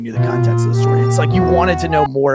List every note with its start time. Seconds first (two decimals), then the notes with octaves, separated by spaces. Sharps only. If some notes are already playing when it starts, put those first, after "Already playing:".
0.14 B2 F4
0.42 A#2
0.72 G4
1.29 E2 F#4
1.88 G#4